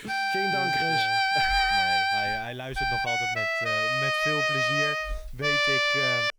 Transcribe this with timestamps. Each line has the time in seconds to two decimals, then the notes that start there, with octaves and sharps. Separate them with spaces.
0.09 G5
2.76 G5
3.06 F#5
3.35 E5
3.65 D#5
5.43 D5